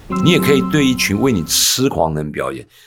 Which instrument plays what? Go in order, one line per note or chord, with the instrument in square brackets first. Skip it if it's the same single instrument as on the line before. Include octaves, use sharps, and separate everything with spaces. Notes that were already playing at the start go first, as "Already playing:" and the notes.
[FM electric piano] D#2 F#3 C4 C6 E6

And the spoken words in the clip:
你也可以对一群为你痴狂的人表演，